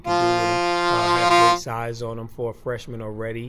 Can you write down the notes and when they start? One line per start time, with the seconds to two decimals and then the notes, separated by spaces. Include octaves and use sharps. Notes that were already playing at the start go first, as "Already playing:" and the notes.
0.07 F3 F4
1.30 F3 F4